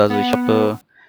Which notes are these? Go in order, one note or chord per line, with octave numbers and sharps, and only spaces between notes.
B3 F#5